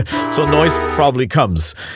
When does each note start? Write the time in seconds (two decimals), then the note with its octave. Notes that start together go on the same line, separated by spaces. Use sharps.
0.12 A#2 D4 E4 G4 G#4 A#4 B5
0.46 D#2 B3 D#4 A4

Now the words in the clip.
so noise probably comes.